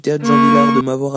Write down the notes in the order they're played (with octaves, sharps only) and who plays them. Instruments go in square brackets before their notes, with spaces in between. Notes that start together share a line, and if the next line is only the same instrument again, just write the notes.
[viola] A#3 C#6